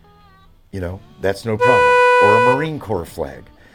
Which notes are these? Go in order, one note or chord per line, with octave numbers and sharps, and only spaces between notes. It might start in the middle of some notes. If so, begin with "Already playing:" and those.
B4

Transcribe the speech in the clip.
You know, that's no problem. Or a Marine Corps flag,